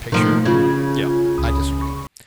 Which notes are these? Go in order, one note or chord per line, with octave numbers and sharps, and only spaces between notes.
B2 D#3 F3 A3 A#3
C#3 F4 G#6
C#2 B5 D#6
C#6